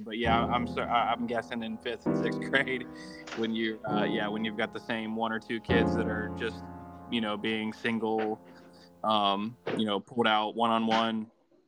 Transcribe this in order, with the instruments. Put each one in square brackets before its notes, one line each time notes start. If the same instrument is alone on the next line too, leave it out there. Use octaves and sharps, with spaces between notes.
[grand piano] E2 C3 F3 G#3
D#3 G3 B3 E4
D3 F3 G#3
F2 D3 F3 G#3 C#4